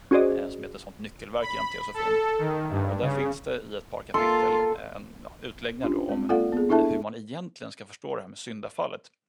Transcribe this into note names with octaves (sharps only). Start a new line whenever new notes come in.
C#4 F#4 G#4 C5 D5 D#5
B5
A4
D#3
G2
C#3
A#3 F4 A4 C6
C#4 D4 F4 G4
G#3 C4
A#3 F4 A4 D5 F5 F#5
B3 G#4
D4 E4 A4 E5 A5